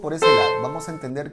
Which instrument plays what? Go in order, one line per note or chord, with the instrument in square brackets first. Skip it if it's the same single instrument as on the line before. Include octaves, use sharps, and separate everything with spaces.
[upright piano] A4 [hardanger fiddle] C5